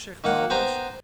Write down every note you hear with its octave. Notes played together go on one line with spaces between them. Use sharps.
D#3 A#3 F#5
B3 C5 G5 G#5 A#5